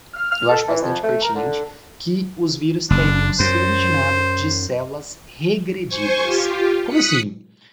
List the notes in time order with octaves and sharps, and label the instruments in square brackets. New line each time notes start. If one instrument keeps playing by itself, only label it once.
[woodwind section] F6
F6
A4
E3
F2
A3
A#4
D3
[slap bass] F#1 [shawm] D4
[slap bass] F#2 [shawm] C5
[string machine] C5 G#5 C#6
F4 G4
D#6 F#6 B6 C#7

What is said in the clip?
eu acho bastante pertinente, que os vírus teriam se originado de células regredidas. Como assim?